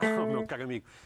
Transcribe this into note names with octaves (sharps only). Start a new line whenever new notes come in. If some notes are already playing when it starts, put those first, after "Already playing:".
A3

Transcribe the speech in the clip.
Oh, meu caro amigo,